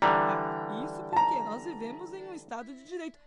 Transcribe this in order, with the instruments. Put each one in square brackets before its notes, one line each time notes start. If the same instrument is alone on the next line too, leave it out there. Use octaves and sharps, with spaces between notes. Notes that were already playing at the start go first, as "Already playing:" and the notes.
[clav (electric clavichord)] D3 E3 G3 [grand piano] A#5
[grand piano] A5 A#5